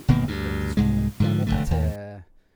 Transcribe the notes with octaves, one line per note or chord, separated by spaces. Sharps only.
G1 B2 D#3 A#3
D2 G2
C2 G#2 G#3
G#2 D3 F3
E1 D#2 D3 A3
D#2